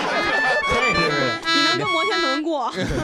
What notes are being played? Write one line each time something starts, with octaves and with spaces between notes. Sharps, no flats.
G#4
A5
C#6
D6
D5
E4
E4
C#6
E4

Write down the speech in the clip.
这是不是？你能跟摩天轮过？